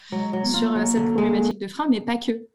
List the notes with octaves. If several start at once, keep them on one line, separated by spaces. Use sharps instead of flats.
F#3 G#3
F#3
B3
A#3 F4
F#3
D3
G#3